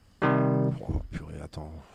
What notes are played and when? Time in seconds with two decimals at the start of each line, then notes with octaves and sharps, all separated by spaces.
0.22 C3 D#3 G3